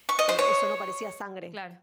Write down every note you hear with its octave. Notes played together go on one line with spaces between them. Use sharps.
C#6
D#5
C5
C#5